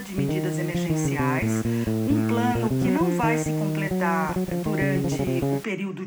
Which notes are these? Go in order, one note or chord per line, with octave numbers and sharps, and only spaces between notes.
C#3
D#3
F3
D#3
C#3
C3
A2
A#2
A2
A2
A#2
C3
F3
F#3
F3
D#3
D#3
F#3
F3
F#3
F#3
F3
D#3
C#3
F#3
F3
D#3
C#3
C3
C#3